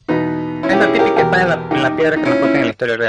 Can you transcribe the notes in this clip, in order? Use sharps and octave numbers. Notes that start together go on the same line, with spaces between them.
E2 B2 B3 D#4
C#4 E4
G4
E4 G#4
G4 A#4
E2 B2 G4 A#4
D#4 G4
D#4
A#2 C#4 E4
C#4 E4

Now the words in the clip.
es la típica espada en la, piedra que nos cuentan en la historia de Rey